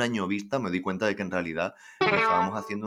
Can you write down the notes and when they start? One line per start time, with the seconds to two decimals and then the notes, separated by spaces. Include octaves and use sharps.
2.01 F#4
2.06 G#3
2.11 G3
2.16 A3